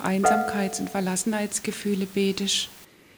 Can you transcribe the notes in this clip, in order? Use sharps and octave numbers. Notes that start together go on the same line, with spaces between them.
A4 B4 D#5 F5 F#5